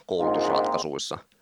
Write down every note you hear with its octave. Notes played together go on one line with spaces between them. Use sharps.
A#1 G#2 G#3 C4 D#4 F4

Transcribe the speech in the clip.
koulutusratkaisuissa–